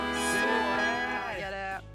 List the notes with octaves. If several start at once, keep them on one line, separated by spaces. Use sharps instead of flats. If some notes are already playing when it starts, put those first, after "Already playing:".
Already playing: G#3 B3 E4 G4
G#5
A5
G#5
G#5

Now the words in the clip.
Super! Så taggade.